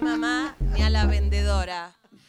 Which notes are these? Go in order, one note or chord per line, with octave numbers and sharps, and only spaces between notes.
D#4
F#1
D2
C#2